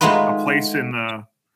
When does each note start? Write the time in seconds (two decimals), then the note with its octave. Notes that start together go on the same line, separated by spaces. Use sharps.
0.01 G#3 A3 D#4 F4 F#4 B4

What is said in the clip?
a place in the